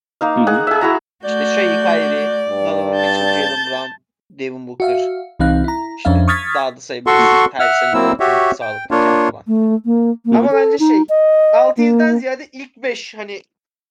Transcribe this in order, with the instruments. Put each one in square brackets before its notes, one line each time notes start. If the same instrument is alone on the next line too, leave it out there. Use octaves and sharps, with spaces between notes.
[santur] A#3 D#4 F5
G#4 F#5 A#5
G#4 E5
E4 F#4 A#5
[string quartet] A3 F#4 G6 [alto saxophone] D5
[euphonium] G2
[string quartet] A5 G6 A6
[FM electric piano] F#4 E5 F5
C2 E3 C4 D#4 F5 F#6
E4 A#5
F2 C#4 D4 E5 F5
C#6 D#6 F6 G#6 A6 B6
[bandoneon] F#4 A4 C6 C#6
E5 F#5 F6
F#3 A#3 C4 E4 E6
F#4 G4 C#5 E5
G5
A#3 D4 F4 C#5
[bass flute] A3
A#3
A#3
A4
D#4
D#5
A#3